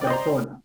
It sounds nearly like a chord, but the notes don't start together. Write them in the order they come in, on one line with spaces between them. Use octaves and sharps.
D5 G5 D#5 C5 A#5